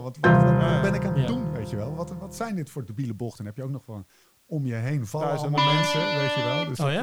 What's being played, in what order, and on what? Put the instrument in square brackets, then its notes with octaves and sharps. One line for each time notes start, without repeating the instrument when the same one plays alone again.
[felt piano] D#1 F4 G6 [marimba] C3 E3 F5
[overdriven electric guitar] D4 [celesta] B5